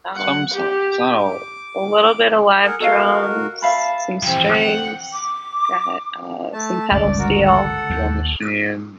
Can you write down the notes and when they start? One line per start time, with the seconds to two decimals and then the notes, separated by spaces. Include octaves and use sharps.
0.15 F#5
0.53 G4
1.18 D6
2.63 G#4 A#4 F#5
2.80 F#4 A4 A#4 D#5 F5
3.62 E5 F5 A5 B5
4.23 E3 F3 C4 G4
4.55 F#5 G5
5.13 D6
6.53 A3 A5
6.91 G1 C#2 D5
7.19 F#4 A#4
7.45 A4 F#5
7.90 D#2